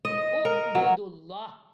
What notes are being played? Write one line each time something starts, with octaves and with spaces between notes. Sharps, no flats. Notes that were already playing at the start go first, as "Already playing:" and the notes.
D#5
A#4
F#3